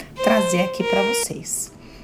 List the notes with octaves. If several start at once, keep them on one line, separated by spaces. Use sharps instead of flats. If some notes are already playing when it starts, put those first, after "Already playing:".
C5
A#4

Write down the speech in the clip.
trazer aqui para vocês.